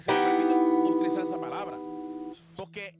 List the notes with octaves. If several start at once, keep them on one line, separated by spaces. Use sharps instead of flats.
B3 D#4 E4 G4 F#5